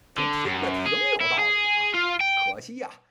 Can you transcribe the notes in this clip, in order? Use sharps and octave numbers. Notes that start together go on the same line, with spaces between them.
D3
F#2
G#4
E4
G#4
F4
G5